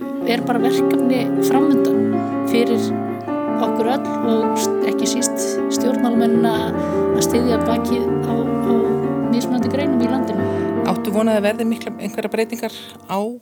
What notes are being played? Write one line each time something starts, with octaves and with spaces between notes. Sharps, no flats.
C#4
F3
C#3
G4
C#4
F3
C#3
G4
C#4
G3
A2
F4
C#4
G3
A2
F4
F4
D4
A3
A4
F4
D4
A3
A4
G4
C#4
A3
C#5
G4
C#4
A3
C#5
G3
E3
F2
D4
G3
E3
F2
D4
A#3
G3
D3
C#4
A#3
G3
D3
C#4
A3
F3
G2
E4
A3
F3
G2
E4
A#3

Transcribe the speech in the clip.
er bara verkefni framundan fyrir okkur öll og ekki síst stjórnmálumennina að styðja baki á, á mismöndi greinum í landinu. Áttu vonaði að verði mikla einhverja breytingar á